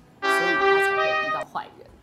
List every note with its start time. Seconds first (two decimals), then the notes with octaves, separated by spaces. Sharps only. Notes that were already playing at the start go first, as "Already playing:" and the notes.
0.22 C#4 E4 G4
0.60 G4
0.98 D#5